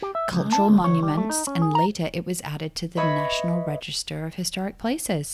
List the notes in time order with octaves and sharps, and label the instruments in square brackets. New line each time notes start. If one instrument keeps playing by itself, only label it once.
[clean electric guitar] G4
E5
C#2
A5
D2
C#5
G3
A3
D#4
C#4
G#4
A#5
[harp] B4 C#5 D#5 E5 B5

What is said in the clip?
cultural ah. monuments, and later it was added to the National Register of Historic Places.